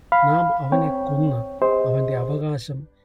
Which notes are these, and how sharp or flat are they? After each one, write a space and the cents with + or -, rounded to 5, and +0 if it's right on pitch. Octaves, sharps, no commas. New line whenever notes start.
F5 +0 B5 +0
C4 +0 C#5 +0 G5 +0
G#4 -45 C5 +0 D#5 +35